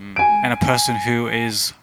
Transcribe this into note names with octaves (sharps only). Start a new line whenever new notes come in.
G#5 D7